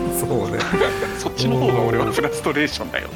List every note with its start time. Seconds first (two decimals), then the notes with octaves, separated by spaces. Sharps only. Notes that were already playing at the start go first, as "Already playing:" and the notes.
Already playing: F3 C4 F4
0.74 G4
1.69 G4
1.82 A#4
1.93 G4
2.17 A#4